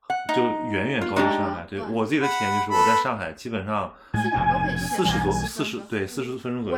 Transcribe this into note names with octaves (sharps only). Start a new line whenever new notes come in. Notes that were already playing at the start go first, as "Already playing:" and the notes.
F#5
D#4
F4
G#3 D4 D#4 G4
F#5 B5
A4 B4 B5
A2 G#3 G#5
F1 G#2 B2
B1 E3 G3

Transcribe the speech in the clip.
就远远高于上海。对对我自己的体验就是，我在上海基本上去哪儿都可以四十多、四十对四十分钟左右。